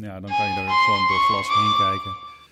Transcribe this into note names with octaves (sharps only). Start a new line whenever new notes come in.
G#5
C6
C#6
D6